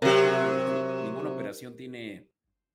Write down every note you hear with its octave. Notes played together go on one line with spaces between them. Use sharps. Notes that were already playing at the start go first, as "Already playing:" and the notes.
C3 F#3 G4 A#4